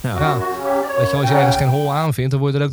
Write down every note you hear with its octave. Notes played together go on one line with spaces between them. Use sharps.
F#2 F#4
F#4
C#3 F#3 C#4
G4
D5
F#2 C#5
C#3 F#3 C#4 G5
F#5
G5
F#2